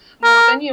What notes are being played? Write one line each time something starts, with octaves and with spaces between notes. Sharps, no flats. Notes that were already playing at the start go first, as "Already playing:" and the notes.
A#4